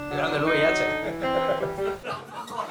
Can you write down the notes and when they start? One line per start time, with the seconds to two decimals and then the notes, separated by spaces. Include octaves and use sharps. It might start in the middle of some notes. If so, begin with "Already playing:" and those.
Already playing: D4
0.09 F#3
0.28 F2
0.46 F2 D#4
0.65 F#3
0.83 D3
1.02 E3
1.21 C4
1.39 E3
1.59 G3
1.78 G3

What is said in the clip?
Estoy hablando del VIH.